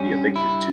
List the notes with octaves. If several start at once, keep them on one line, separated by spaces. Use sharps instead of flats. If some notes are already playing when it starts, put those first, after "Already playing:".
Already playing: G2 G3 C#4
E4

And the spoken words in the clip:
be evicted to